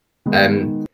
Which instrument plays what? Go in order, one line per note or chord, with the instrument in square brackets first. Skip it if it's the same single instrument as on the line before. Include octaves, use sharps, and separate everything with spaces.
[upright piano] D#3 G#3 B3 D#4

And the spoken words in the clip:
Um